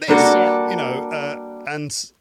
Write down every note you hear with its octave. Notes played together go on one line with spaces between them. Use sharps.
G3 A#3 D4 F#4 A4